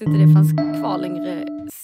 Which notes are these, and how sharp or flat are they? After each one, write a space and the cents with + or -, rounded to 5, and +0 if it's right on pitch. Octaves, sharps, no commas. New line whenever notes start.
D#3 -10 D4 +5
D4 +20 E5 +0